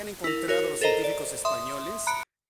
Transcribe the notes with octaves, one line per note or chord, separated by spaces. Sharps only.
E4 A#4
F#4 A#4 C#5
A4 A#4 C5 D#5 A#5
D5
E5 C6 D#6
A#5 B5 F#6 C#7 D7